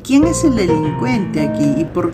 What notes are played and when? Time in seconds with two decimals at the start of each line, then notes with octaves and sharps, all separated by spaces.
0.23 A#1 C5
0.57 B1 B2 C4
0.68 A#2 F#3 G3 A#4
0.83 C3 E3 F3
1.13 E3 A3
1.37 D#4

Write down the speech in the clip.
quién es el delincuente aquí y por